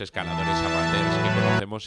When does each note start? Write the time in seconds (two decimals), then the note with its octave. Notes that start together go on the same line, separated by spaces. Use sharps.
0.12 E2 E3 E5 A5
0.79 A2 F#3 B4
1.12 C#5